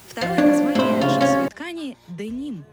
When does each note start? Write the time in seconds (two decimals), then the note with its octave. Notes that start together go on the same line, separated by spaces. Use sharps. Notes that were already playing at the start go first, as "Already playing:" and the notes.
0.21 F3
0.38 D4 C#5
0.75 A2 C3 C5 B5
1.01 C#3 F4
1.21 C#4 F4 C#5